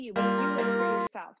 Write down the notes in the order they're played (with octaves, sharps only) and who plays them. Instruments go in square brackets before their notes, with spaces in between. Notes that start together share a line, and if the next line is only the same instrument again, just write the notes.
[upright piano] G3 A#3 [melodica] F4
[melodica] A#4
[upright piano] G3 A#3 [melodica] A#4
[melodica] F4